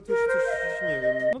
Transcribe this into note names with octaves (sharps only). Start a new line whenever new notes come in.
A#4
C5
F5
D#5